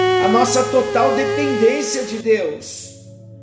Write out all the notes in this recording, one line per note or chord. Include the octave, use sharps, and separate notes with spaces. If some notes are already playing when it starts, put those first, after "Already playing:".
Already playing: F#4
G#4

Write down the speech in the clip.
a nossa total dependência de Deus.